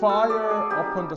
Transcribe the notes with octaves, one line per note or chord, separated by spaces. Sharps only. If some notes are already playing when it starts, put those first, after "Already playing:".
Already playing: G#3 C4 F#4
A4
D5
G#4
G3 C4 D#4 G4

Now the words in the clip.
fire upon the